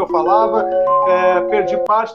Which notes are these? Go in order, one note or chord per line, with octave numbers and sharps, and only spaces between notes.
F4
C#5
G#4
F#5
C#5
C6
G#5
C#5
F4
F#5
C5